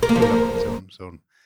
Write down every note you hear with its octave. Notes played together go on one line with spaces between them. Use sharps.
A#4
A#3
F3
A#4